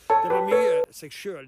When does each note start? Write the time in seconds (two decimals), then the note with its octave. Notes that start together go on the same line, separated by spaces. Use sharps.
0.10 A4 C#5 A5
0.30 G4 B4 A5
0.51 A4 B4 C#5